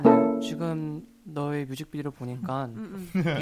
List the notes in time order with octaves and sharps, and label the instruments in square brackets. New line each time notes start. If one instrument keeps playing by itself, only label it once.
[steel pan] A#3 C#4 E4 A4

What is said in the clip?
네 지금 너의 뮤직비디오 보니까 음, 음.